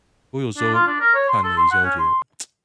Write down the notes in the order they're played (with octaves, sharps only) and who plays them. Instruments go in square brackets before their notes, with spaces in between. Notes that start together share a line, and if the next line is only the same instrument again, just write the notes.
[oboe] D4
F4
D4
A#4
C#5
C6
A4
C6
F#5
C#4
C6